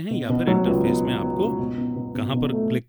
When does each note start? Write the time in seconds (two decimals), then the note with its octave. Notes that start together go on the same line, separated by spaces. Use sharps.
0.10 B2
0.29 B2
0.47 F#3
0.66 C#2
0.85 B3
1.03 B2
1.22 B3
1.40 C#2
1.59 B2
1.78 B2
1.96 B2
2.15 B2
2.34 B2
2.52 A3